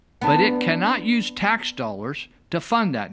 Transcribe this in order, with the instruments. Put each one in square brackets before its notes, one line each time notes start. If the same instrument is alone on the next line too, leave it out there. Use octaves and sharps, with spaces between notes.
[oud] B3 D4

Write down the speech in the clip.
but it cannot use tax dollars to fund that.